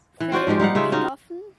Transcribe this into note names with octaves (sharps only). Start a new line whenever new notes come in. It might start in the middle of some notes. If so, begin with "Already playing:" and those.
E3
F4 F#4 C5 D5
G#2 F3 G#3 G4
G3 D#4 F5 F#5
C#3 G#3 F4 E5
C#4 D#4 F4 F#4